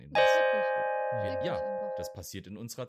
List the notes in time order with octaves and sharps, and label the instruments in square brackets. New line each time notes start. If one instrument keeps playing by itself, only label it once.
[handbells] C5 D5 D#5 G#5